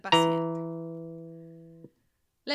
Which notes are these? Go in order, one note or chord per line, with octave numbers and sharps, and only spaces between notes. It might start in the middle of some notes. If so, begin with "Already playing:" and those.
E3 A#5